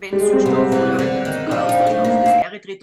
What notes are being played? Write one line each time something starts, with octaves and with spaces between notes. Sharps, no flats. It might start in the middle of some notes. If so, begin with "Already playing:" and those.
G3
G#3
C4
C3 B3
C4
E3
D3
D#3
D#4
F3 D4
G3
A3
A#3
C4